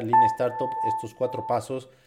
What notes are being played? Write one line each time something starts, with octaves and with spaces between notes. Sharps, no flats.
A5